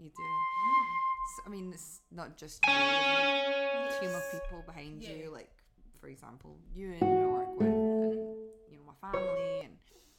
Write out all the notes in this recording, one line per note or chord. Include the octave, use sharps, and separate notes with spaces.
C6
C#5 G#5
F#4
A3
C#5